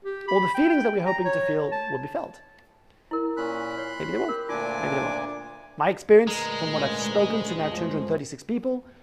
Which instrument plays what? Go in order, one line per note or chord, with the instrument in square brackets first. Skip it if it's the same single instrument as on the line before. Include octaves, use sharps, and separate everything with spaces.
[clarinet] G4
B5
G5
A#5
C#5
A5
[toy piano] E4 A#4
[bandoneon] A#2 C#4 [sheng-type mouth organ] B5 F#6
[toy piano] C#5 [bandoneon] C6
[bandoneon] G4 [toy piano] A#4
[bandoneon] D2 A#2 G#5 [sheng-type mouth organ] D4 D6 [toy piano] F4
[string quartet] D2 A#2 B4 [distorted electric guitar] G#3 [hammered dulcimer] A#4
[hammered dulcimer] G#2 C#3
[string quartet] F#2 A3 A#3 [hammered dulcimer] F3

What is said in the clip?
All the feelings that we're hoping to feel will be felt. Maybe they will, maybe they won't. My experience from what I've spoken to now 236 people